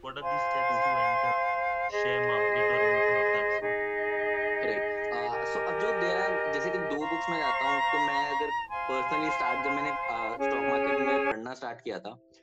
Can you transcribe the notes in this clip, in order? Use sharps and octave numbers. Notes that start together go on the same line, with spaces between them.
C5 F5 G#5 C6
G#4 C5 D#5
D#4 G#4 D#5
G4 A#4 D#5 G#5
C5 F5 A#5 C#6
C5 F5 G#5 C6
C#4 G#4 C#5 G#5